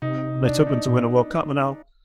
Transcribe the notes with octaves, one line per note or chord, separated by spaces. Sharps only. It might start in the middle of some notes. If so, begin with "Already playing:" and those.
C3 D#4
D4
D#4
A#2